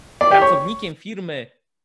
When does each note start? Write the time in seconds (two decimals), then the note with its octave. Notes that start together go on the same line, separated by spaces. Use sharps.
0.21 D5
0.31 G4
0.42 C#5